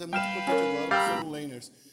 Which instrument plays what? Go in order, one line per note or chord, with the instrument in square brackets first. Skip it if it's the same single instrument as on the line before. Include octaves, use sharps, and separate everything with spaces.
[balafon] G3 [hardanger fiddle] B4 F5 [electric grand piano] G5 F6 E7
[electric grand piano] C#4 [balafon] A#4 C#5 G#5
[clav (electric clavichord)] G3 [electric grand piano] F5 G5 E6 [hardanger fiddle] A#5 B5